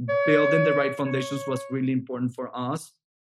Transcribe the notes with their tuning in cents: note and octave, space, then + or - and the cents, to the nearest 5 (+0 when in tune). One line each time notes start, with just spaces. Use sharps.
C#5 +35
C#5 -5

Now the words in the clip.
building the right foundations was really important for us.